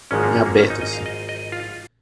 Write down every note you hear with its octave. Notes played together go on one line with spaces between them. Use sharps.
G#1 G#2 F3 G#3 C#4
A#3
C#4
A#3
C#4
D#4
D#5
F5
D#5
D#5
F4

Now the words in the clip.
em aberto, assim.